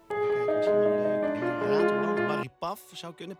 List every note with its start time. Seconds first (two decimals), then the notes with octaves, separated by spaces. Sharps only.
0.10 G#4
0.30 G#4
0.48 D#4
0.67 G#3
0.86 D#4
1.05 D#4
1.23 D4
1.42 F4
1.61 G#3
1.79 F4
1.98 G#3
2.17 F4